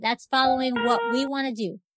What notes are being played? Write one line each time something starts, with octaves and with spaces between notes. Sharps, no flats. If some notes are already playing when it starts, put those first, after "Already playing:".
F#5
A#4